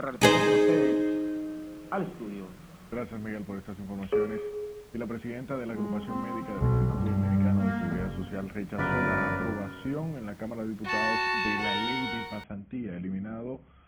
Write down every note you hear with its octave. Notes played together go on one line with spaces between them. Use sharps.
D#4 G#4 C5
G#4
G#3
C4
B1
G2
A#3
F#1
G1 F#2 C#3 A#4 B4 D5 B6
F#4 A5
A#4 F#5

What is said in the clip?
Retorno con ustedes al estudio. Gracias, Miguel, por estas informaciones. Y la presidenta de la agrupación médica del Instituto Dominicano de Seguridad Social rechazó la aprobación en la Cámara de Diputados de la ley de pasantía, eliminado